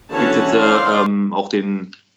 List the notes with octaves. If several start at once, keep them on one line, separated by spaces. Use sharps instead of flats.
D3 E3 C#4 F#4 C#5 A5
C5 D5 F5 C6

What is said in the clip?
gibt es jetzt äh, ähm, auch den